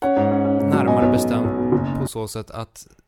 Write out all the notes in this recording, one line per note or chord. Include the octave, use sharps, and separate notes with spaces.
C#4 C#5 F#5
G#2
C#4
C#4
G#2
F#3
B3 D#5 G#5
B1
B1
B3
B1
B2
F#1